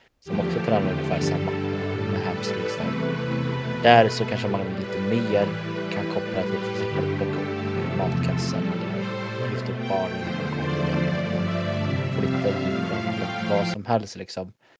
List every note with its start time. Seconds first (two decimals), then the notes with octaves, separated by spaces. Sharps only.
0.25 E2 D3 F3 A3 G4
1.08 G2 D3 G3 A4
1.91 A2 G3
2.32 B4
2.74 E2 C3 E3 A3
3.56 B2 A3
3.98 B4
4.39 A2 G3
4.80 B4
5.22 A2 E3 G3
6.05 A2 G3
6.46 G4
6.87 G2 D3 A3
7.29 A4
7.70 E2 C3 F3 A3
8.53 A2 G3
8.95 C5
9.36 B2 A3
9.77 G5
10.19 E2 D3 F3 A3 C5
10.60 D5
11.02 G2 D3 F3 A3
11.43 E5
11.84 F2 C3 G3
12.26 F5
12.67 A2 F3 A3 F5
13.09 G5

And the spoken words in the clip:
som också tränar ungefär samma eh, med hamstrings där. Där så kanske man lite mer kan koppla till till exempel plocka upp eh, matkassen eller lyfta upp barnen från golvet eller flytta djuren eller vad som helst liksom.